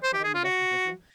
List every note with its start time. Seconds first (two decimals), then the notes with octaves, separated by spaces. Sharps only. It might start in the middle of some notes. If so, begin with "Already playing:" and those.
0.03 C5
0.13 G4
0.24 G#4
0.34 F4
0.44 F#4